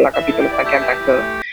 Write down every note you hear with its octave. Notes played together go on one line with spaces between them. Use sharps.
E3 E5
E4 A4
G4
E4 D5
A3 G4
E3
E3
A3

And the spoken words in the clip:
la capitolul ăsta, chiar dacă,